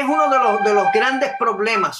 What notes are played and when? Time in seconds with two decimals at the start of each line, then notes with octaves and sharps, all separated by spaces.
0.04 G5
1.72 E6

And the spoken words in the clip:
es uno de los, de los grandes problemas,